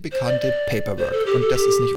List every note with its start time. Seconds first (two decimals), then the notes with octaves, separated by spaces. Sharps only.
0.12 C5
0.26 D5
0.41 D5
0.98 C5
1.13 A4
1.26 G4
1.41 A4
1.54 G4